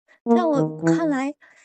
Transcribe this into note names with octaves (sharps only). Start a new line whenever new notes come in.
A#3
D#3
E3